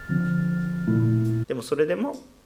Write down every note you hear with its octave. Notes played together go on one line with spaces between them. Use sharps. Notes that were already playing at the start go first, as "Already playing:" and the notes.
Already playing: F6 A6
D3 F3 C4
A#2 A3 E4